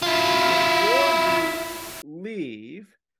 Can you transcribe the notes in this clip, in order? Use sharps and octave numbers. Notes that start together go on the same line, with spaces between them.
E4 F4